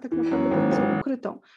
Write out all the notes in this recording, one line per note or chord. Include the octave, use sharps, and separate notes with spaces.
E3
F#2
G#1
G#1